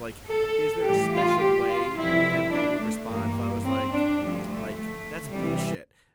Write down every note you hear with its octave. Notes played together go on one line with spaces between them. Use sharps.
A4
A2 E3 G3 G4
F4
G4
F4
F2 C3 E3 G3 E4
D4
A3
G2 E3 G3 A#3
C4
D4
D2 D3 F3 G3
A3
A3
D2 C3 E3 G3